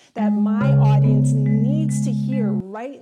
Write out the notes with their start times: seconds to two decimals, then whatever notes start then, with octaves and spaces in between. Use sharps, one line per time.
0.18 G#3
0.61 C#3
1.04 B3
1.46 G#3
1.89 G#3
2.32 G#3